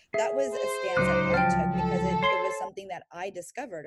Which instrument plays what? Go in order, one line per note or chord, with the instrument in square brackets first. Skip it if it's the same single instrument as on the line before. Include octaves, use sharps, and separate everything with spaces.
[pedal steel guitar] G#4 [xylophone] E5
[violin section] C5
[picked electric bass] D1 C#2 F#3 [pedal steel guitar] D#4 D6 F#6
[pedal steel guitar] F3 A5 [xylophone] G5 F6
[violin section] A4
[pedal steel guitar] C5 [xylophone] C#5 C6 C7